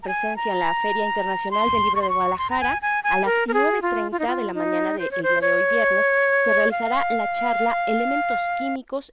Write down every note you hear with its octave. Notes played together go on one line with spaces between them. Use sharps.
A#5
G#5
A#5
C6
C#6
C6
C#6
C6
A#5
G#5
G#5
G#5
A#4
A#4
G#4
F4
F4
D#4
F4
D#4
C5
C#5
C5
C#5
F5